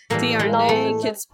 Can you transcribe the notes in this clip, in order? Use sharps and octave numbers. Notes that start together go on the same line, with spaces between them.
A2 E3 G3 A#3
G#3
A3